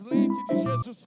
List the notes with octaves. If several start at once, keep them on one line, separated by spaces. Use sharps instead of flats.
G3 G#3 B3 C4 D4 E4
B5
F#3 G3 D4 E4 C5 E5
A#2 D6